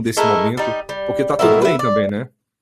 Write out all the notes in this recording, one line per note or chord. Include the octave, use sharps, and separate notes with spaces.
G#3 A3 E4 A#4
G3 D#4
G3
B2 A#3 C4 E4
B4 E5
D5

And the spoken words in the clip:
desse momento, porque tá tudo ou, bem também, né?